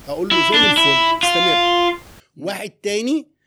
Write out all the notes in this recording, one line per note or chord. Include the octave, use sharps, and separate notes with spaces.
E4
D4
E4
F4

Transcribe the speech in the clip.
أقول له زي الفل استمر. واحد تاني